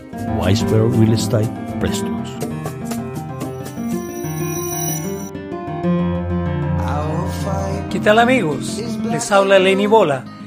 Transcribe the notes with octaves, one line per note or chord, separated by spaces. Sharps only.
A#3
A2
A#3
G3
G3
A2
A2
G3
A2
A#3
A2
G3
A#3
C3
A#3
D#3
C3
A#3
C3
D#3
C3
C3
D4
A#3
F4
D4
D#3
F4
F4
D#3
D4
G3
G3
D4
F4
D#3
F3
F2
F2
F3
D3
F2
D3
D3
F2
D3
F2
D3
D#4
A3
A3
A3
D#4
D#4
A3
A3
A3